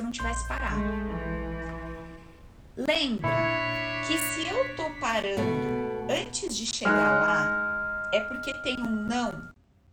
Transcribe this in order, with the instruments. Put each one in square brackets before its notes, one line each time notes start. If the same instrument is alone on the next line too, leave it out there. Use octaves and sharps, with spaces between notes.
[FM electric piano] A#1 C6 G6
[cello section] G#3 A3
E3
[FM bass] A#2 [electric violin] D4 B6 [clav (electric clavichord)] E4 [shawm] C#5
[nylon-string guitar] B2 A3
[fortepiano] G#3 D#4 F#6 [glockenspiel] F6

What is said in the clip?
eu não tivesse parado. Lembra que se eu tô parando antes de chegar lá, é porque tem um não.